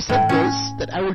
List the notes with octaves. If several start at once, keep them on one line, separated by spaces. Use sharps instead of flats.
A2
C#4